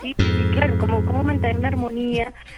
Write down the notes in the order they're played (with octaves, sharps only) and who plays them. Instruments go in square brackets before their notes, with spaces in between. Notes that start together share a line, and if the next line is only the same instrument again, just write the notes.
[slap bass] F2 G#2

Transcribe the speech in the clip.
Sí, sí, sí, claro, cómo, cómo mantener una armonía,